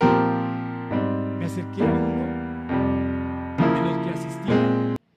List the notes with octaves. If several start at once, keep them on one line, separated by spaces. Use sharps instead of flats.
A#2 F3 C4 G4 A#4
G#2 G3 C4
E2 E3 G3 A#3
F2 C3 G3
C#3 F3 A#3 E4
A#2 G#3 C4